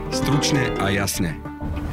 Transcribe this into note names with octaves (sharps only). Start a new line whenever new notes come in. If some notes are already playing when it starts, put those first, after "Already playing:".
Already playing: D#3 G3
C4
D4
D#3 G3 B3 D#4
B4
G#4
F5
B2 B3 F5